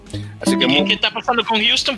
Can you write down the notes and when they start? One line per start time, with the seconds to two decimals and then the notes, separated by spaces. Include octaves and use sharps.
0.13 G#2
0.46 G3 E4
0.79 G3